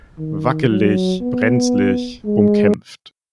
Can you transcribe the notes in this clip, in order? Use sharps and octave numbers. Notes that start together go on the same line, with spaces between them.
D#3
F#3
B3
G#3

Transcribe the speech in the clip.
wackelig, brenzlig, umkämpft.